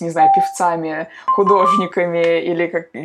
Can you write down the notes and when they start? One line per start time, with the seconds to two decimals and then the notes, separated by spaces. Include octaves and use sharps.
0.19 G5
1.28 C6
1.47 C6
1.59 C6
1.65 D6